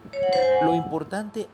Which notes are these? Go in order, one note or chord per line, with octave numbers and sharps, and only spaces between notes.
C#5
F#5
C5
G#5
F#5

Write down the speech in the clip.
lo importante